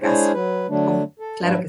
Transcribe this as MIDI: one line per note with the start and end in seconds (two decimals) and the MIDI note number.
0.01 0.32 56
0.01 0.32 62
0.01 0.32 64
0.01 0.32 68
0.01 0.32 72
0.01 0.32 73
0.34 0.67 54
0.34 0.67 71
0.69 1.03 50
0.69 1.03 54
0.69 1.03 57
0.69 1.03 62
1.20 1.40 69
1.42 1.58 44
1.42 1.58 62
1.42 1.58 71
1.42 1.58 76